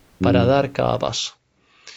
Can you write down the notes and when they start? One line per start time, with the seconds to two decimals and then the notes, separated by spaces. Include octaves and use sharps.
0.21 F#2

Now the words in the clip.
para dar cada paso.